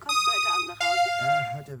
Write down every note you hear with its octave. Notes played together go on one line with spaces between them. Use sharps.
D#6
F5